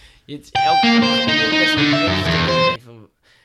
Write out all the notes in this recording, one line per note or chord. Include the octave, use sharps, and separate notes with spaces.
G5
A#3
C5
D#4
D#4
D3
E5
F#2
E2
C5